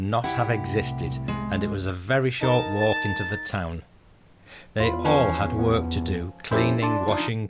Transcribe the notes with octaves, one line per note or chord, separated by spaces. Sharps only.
C2 A2 C3 E4 G4 F#5
G#3
D#4 A#4 A5 A#5
A6
E2 F4 B5
F3 C#4 B4 C5
B3
F2 C#4 E4 G4 A4 C5
D4 D5 A5 C6
D#4 F4